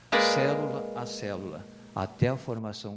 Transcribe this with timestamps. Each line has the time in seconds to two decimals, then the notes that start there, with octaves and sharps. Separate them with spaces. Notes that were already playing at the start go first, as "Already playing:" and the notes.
0.12 G#3 A#3 B4 D5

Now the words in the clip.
célula a célula, até a formação